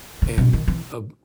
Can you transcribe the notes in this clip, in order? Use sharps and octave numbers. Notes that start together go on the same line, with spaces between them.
C#3
B2
D#3
E3